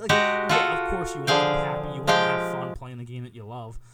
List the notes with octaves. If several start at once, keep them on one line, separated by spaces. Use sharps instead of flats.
G#3 F#4 G4 A#5
F4 F#4 A4
D3 F3 G#4 F5 G5
F3 G#3 G4 F5 G5